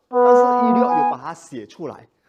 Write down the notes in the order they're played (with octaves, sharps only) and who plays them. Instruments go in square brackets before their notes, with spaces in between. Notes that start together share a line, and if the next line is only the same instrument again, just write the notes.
[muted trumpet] B3 [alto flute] B4
[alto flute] A#3
G#5